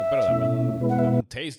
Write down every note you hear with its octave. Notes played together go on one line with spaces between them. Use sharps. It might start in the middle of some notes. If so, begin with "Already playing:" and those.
Already playing: E5
B2 A3 C#4 E4
B2 G#3 B3 E4 B4
F#5
E5